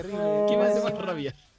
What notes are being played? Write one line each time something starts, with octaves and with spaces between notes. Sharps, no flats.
G#3